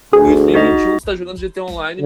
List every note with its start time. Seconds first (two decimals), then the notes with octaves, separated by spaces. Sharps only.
0.13 D2 G#4
0.54 D#4 F#4 D#5